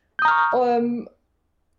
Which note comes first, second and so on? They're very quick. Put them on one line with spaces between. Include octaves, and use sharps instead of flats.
G6 D#6 A#5 F6 C#6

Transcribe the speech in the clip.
Ähm,